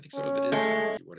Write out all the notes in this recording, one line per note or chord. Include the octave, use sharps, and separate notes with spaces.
C#4
G#3 A3